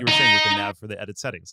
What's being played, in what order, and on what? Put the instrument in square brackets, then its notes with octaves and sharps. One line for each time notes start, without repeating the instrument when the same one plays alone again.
[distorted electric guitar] D#4